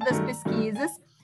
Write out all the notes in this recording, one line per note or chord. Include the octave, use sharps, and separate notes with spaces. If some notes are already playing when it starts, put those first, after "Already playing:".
A5
G2 D#3 F#3 A3 A#5
G2 D#3 F#3 A3
G#5